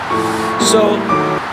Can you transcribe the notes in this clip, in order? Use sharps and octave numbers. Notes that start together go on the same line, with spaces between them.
A2 F3 A3 C#6
A2 E3 G3 A#3
D#3 F#3 A3 D6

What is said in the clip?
So